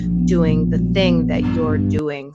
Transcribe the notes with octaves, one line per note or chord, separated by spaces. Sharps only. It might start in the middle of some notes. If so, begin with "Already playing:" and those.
Already playing: A#1 A#2
B3
A#2
F#3
B3
G2
G2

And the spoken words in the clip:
doing the thing that you're doing.